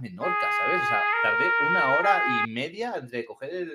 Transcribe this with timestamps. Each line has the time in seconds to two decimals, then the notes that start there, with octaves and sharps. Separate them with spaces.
0.23 G#4
1.13 A#4
2.03 G#4